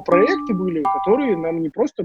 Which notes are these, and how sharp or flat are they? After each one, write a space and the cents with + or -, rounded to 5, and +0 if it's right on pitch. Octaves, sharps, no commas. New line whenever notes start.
D4 -10 D6 +0
G5 +0 B5 +0 D6 +0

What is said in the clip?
проекты были, которые нам не просто